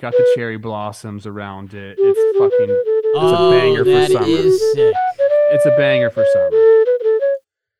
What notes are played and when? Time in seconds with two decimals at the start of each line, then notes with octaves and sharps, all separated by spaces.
0.13 B4
1.98 G4
2.16 A4
2.33 G4
2.51 B4
2.68 B4
2.85 A4
3.03 A4
3.20 F#4
3.38 F#4
3.61 G4
3.78 G4
3.84 F#4
4.08 F#4
4.19 F#4
4.25 E4
4.38 G4
4.43 F#4
4.59 A4
4.77 A4
4.94 F#5
5.19 C#5
5.29 D5
6.16 C#5
6.51 A4
6.86 B4
7.00 B4
7.03 A4
7.21 C#5